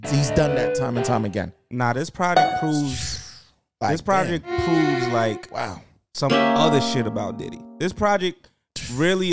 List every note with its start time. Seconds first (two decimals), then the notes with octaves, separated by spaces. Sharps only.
0.04 D4 A4 E5
0.28 D#5
0.43 B4
0.96 G4 G#4 E5 G5
2.36 F#5
4.46 F4 F#4
6.30 A#3 C#4 G4 E5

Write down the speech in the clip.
he's done that time and time again. Nah, this project proves Like, this project proves like wow. Some other shit about Diddy. This project really